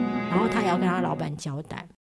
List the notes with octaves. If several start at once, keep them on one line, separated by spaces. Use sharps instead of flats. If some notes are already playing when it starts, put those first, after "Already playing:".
Already playing: B2 F#3 G#3 B3
B2
F#3
B2
B3
B2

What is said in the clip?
然后他也要跟他老板交代。